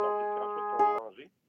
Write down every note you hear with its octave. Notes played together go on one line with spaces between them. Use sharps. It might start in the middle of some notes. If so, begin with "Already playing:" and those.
Already playing: G#3 G#4
G#4